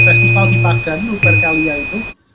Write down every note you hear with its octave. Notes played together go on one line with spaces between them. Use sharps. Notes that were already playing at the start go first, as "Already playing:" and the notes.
Already playing: A#2 D#7
G#2 D#7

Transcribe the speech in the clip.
festival di pagan Lupercalia itu